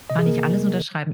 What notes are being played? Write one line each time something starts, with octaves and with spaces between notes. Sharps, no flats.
C3 D#5
G#4
A#3 A#4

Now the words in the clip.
Kann ich alles unterschreiben.